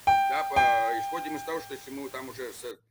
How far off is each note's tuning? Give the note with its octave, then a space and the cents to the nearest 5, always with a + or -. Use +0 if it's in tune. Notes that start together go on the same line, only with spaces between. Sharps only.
G5 +5
G5 +20